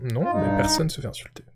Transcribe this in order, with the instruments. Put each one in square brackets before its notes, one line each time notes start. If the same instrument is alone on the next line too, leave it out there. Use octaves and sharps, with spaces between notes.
[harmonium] F4
G2 D#4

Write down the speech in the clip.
Non, mais personne se fait insulter.